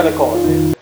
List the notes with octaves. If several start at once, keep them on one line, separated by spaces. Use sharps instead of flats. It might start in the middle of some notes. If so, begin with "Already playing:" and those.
Already playing: F2 D#3 D#4
F4
F2 D#3 D#4